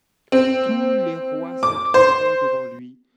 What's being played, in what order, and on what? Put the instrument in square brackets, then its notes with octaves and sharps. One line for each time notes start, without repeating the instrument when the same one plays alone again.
[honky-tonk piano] C4
D6
C5